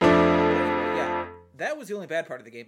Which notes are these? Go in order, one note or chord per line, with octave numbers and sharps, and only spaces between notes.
F2 F3 A3 D4